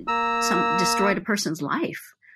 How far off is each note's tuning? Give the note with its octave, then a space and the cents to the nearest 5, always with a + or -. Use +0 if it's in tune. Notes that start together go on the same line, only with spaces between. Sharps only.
A#3 +0 A#5 +0 E6 -10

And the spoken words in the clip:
some destroyed a person's life